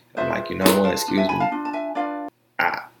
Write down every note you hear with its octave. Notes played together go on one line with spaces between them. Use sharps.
F4 G#4 B4 C5 E5
F4 G#4 B4 E5 G#5
F5 A5
D4 F4
E5 G#5
G#5 B5
F5 A5
D4 F4
A5
E5 G#5
D4 F4 B4 D5 F5